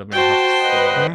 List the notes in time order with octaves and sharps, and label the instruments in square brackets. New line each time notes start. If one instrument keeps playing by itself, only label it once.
[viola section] F#4 A5 [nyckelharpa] C5 G5
[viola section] B4 D#5 F#5